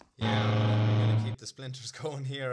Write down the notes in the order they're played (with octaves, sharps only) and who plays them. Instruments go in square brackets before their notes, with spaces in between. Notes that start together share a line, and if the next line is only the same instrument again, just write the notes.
[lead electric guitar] A2 G#4